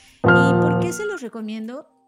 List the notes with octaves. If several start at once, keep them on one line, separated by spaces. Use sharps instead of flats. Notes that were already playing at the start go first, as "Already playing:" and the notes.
D#1 F3 F6